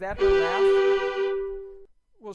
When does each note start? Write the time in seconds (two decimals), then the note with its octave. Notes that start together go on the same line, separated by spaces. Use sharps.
0.20 G4 B4